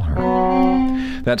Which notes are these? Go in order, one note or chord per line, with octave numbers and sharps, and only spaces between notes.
F#3 B3
C4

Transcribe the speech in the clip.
her. That